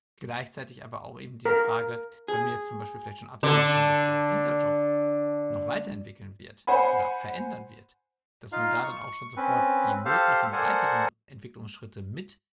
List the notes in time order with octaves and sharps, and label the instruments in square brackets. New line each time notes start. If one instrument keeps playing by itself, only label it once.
[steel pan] A#4
[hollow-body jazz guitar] G#4
[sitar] D3 D4
[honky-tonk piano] C5 F#5 G#5 B5
[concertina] D#4 F4 F5
C#6
C4 C#4 B4
G4 A4 C5 F5
A4 A#4 C5 D5 F#5 G#5